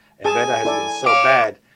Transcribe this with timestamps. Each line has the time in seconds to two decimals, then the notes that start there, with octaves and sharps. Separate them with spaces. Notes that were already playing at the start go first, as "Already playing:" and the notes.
0.25 G#4 G#5 A5
0.65 E4 A4 D5
1.06 C#5 F5 D6 D7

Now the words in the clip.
and weather has been so bad